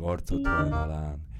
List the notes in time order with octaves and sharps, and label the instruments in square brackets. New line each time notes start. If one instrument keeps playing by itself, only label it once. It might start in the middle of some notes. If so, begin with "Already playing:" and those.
[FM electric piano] C#4
[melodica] G4 A#4 D5
[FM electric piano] D3 D4 D#5
[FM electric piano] A1 D#2 A#2 [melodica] A#3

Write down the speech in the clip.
arcot hajnalán,